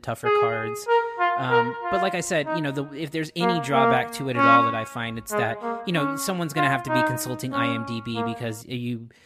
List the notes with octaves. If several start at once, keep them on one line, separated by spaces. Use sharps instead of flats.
G#4
A#4
F4
A#4
F4
D#4
A#3
A#3
C#4
G#3
A#3
C#4
F4
D#4
C#4
A#3